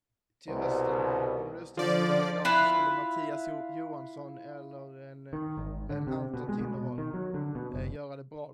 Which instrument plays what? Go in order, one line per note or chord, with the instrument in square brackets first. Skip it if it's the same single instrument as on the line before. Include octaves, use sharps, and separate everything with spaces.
[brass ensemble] C2 B2
[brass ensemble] D3 [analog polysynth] F3 D5
[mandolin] E4 F4 B4
[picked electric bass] D#3
G#1
D3
C3
B2
G#3
B2
D#3
F#3
D3
B2
F#1